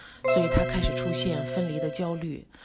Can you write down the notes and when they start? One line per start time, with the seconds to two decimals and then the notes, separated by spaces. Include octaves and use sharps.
0.24 B2 C5 E5